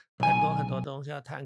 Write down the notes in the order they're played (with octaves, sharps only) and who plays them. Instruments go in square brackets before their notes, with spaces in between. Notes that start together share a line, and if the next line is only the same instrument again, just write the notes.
[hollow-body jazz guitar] B1 G#5